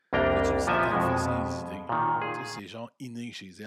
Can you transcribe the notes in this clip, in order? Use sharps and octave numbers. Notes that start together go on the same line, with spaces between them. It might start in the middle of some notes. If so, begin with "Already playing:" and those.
C2 F2 A#3 D4 G5 A#5
A#2 F3 B3 D#5 E5 G#5
F2 B2 G#3
A#2 D#3
G#4